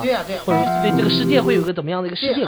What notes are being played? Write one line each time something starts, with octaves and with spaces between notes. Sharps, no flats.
A2 E4 F#5
F3 E5
C3 E3
G4
G4